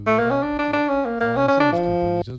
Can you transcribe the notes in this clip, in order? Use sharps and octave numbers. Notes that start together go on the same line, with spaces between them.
A3
A#3
C#4
D4
D4
D4
C#4
A#3
A#3
C#4
C#4
D4
F3